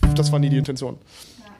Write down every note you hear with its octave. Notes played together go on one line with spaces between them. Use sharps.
D3